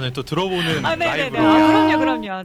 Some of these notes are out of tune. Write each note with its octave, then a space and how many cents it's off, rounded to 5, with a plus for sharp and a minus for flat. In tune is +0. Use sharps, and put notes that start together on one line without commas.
D#4 +5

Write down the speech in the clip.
네, 또 들어보는 아, 네네네. 라이브로. 아, 야. 그럼요, 그럼요.